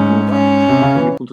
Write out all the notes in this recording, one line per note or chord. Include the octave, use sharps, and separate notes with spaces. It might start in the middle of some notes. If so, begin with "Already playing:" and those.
Already playing: G#2 C#4
C#4
C3
C#3
E3